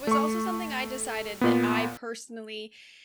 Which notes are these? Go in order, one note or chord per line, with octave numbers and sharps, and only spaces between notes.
A3 C#6
A#2 B3